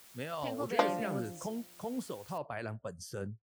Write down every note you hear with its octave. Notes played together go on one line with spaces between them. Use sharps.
F3 D4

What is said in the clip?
没有，骗过我觉得是这样子，空空手套白狼本身